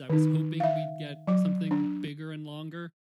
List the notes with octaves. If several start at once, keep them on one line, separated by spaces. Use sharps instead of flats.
D#3 D#4
E5 F5
F#3 D6
D4